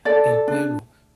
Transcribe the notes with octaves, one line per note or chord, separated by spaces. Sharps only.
A4 D5
A4
D4